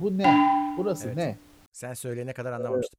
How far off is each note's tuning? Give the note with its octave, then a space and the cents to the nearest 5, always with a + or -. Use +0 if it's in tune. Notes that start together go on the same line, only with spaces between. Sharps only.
D4 +0 G5 +0 B5 +0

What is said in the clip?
Bu ne? Burası evet. ne? Sen söyleyene kadar anlamamıştım.